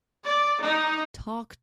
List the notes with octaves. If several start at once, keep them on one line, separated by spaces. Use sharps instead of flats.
D5
D#4